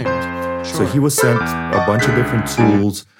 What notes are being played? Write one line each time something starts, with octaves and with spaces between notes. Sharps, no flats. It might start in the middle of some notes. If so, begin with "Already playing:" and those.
F2 C5 C6 G6
A4 C5 B5 F6 G6
E2 D6
D#5 F#5 A5 C#6 D6 A6
C#2 D3 G#4 F#6 G6 B6
A#2 G3 D4 D#4 G#5 D7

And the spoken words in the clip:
criminals. Sure. So he was sent a bunch of different tools.